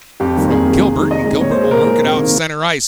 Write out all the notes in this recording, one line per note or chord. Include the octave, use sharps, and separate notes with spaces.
F2 G4
D#3 G3 A#3
F2 G#4
D#3 G3 A#3
C3
D#3 G#3
C3 D#5
D#3 G#3
A#2 C#5
C5
G#3
G#4
A#2 A#4
G#3
C3
D#3 A#3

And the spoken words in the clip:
from Gilbert, and Gilbert will work it out center ice.